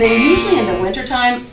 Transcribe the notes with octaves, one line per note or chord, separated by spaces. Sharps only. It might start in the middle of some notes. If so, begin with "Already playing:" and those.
A#2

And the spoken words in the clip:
then usually in the wintertime,